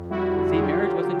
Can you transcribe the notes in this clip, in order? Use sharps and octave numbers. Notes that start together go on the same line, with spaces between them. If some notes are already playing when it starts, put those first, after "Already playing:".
Already playing: F2
G3 E4 F#4
D3
G#4
F#3 F4 G4
D3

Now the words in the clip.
See, marriage wasn't